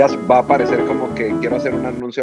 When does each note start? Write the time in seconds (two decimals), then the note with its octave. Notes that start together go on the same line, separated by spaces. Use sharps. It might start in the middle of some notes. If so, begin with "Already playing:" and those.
Already playing: C#3 E3 D4 F#4
0.08 G#3 E4 G#4
0.28 D2
0.48 E3 E4
0.58 D4 F#4
0.69 C#3 E4 G#4
0.79 E4 G#4
0.89 A3 E4
1.10 D2
1.30 E3 E4
1.51 C#3 D4
1.71 D2 E4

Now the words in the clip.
a, va a parecer como que quiero hacer un anuncio